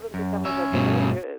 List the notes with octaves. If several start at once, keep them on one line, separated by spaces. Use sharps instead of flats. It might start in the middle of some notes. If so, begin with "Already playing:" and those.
F#2
C#4 E5
G2 B2